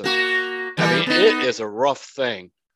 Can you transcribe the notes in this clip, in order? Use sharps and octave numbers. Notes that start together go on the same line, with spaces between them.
A#3 F#4
E3 G3 A#3
B3 D#4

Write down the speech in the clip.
And I mean, it is a rough thing